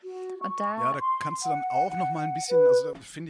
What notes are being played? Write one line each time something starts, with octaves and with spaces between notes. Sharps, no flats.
F#4
C#6
C6
F#5
F#5
B4